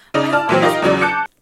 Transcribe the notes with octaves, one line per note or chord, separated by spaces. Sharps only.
C#3 D#4 D5
D5 A5 F6
A#2 E3 F#3 C4
D#4 F4 G4 A#4 D#5
E2 C#3 F#3 D5
A5 D6 F#6 G6 C#7